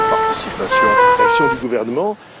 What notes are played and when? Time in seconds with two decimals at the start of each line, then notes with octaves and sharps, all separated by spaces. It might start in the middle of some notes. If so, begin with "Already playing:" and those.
Already playing: A4
0.71 C5
0.97 B4
1.19 B4
1.24 A#4